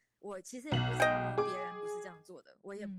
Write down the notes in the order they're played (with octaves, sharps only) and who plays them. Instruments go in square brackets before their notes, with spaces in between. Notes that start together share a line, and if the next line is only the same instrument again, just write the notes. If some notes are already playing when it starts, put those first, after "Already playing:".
[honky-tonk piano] B1 F#7
[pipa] D#5 G5
[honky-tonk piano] G#4 D6